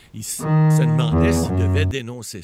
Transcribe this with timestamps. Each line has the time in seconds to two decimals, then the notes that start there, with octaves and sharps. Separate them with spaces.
0.40 D#3
1.11 E2
1.46 F#2